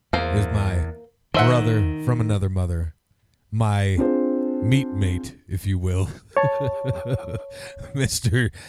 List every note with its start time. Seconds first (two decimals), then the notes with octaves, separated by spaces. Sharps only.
0.13 E2 A#3 C5
1.34 D#3 C5 E5 F#5
3.97 C4 D4 F4 G#4 C5
6.37 C#5 A5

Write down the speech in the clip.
is my brother from another mother, my meat mate, if you will, Mr.